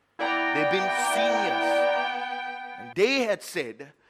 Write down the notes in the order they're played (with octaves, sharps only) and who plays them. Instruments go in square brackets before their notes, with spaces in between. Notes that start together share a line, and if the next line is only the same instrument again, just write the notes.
[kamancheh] B3 G5 [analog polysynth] E4 D5 A#5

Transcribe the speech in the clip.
They've been seniors. And they had said